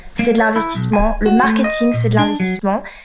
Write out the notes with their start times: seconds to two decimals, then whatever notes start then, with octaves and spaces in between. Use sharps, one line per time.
0.19 A#3
0.38 C#5
0.56 E4
0.75 B1
0.93 G#5
1.26 F#4
1.43 A3
1.64 D#5
1.94 A#2
2.19 D4
2.40 F#3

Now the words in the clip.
c'est de l'investissement. Le marketing, c'est de l'investissement.